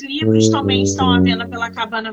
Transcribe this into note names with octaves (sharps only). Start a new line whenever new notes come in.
A2
G2
F#2